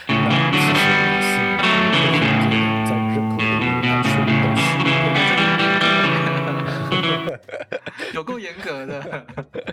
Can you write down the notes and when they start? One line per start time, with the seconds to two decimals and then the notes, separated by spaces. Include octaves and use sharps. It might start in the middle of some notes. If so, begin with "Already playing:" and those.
0.09 A2 C#3
0.30 C#3 E3
0.53 D3 F#3
0.68 A3
0.75 G3 B3
1.59 G3
1.63 F#3 A3
1.93 C#3 E3
2.13 D3
2.21 A2 C#3
2.51 A2
3.39 A2
3.61 B2
3.83 B2
4.05 A2 C#3
4.27 A2 C#3
4.57 C#3 E3
4.80 F#3
4.85 C#3 E3
5.15 G3 B3
5.37 E3 G3
5.59 E3 G3
5.81 E3 G3
6.03 C#3 E3
6.92 F#3
7.03 E3